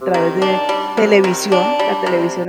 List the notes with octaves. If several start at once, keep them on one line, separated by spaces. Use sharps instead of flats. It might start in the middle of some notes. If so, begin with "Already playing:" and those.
Already playing: C3
D#3
D4
G3
C3
D#3
D4
G3
C3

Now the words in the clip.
través de televisión. La televisión